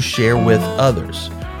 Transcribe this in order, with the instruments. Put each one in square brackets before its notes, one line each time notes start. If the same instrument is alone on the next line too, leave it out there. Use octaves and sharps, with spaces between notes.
[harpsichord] D5
F2
A3